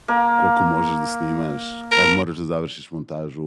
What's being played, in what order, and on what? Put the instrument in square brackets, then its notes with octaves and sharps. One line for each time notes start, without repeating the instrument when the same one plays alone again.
[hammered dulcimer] A#3
[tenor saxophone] A#4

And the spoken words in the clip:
koliko možeš da snimaš, kad moraš da završiš montažu.